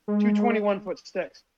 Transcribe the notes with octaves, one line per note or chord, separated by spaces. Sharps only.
G#3